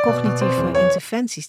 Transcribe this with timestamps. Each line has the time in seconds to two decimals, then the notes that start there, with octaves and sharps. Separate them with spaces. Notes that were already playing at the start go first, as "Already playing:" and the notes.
Already playing: D5
0.08 B2
0.26 B2
0.41 C4
0.57 E2
0.75 C#5